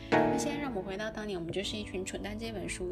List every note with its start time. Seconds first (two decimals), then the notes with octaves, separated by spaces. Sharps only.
0.12 A#2 D#3 A3 F#5 G#5 A#5